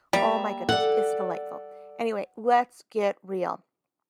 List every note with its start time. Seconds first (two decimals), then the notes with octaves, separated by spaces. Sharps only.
0.13 G3 A#3 E5 A#5
0.69 A4 D5 F#5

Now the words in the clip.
Oh my goodness, it's delightful. Anyway, let's get real.